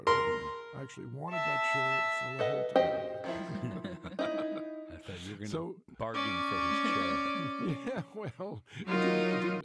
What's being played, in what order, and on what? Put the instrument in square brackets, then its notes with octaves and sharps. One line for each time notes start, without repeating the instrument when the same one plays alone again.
[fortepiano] A#4 C6
[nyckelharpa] E5 A5
[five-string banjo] A4 B4 D#5 F#5
F#4 G4 C5 D#5 G5
D#3 F3 E4
D#4 E4
[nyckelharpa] C#4 D5
[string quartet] F#3 D#4 F4 A#4 D#5